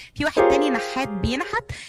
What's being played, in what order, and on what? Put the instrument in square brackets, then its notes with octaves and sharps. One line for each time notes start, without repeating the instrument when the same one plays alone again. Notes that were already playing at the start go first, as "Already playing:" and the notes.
[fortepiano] F4 G4 G#4 A#4 C5 C#5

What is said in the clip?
في واحد تاني نحات بينحت.